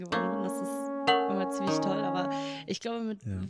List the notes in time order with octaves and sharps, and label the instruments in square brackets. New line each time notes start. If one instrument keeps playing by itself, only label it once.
[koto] A3 A#3 [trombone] C#4
[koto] A3 [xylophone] A#4 F#5 F#7
[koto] D#3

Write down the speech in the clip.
geworden bin. Das ist immer ziemlich toll, aber ich glaube, mit ja.